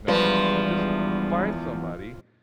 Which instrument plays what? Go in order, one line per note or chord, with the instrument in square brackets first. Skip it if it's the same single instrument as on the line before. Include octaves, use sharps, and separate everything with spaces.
[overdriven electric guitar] E2 [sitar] F3 [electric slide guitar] G3 G#3 D4 [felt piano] B4